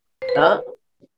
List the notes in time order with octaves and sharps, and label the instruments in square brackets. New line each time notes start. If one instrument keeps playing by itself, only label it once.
[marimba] C5
B4
C#5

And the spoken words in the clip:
Đó.